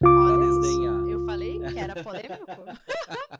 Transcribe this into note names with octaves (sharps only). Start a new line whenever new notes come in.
C#2 F4 D6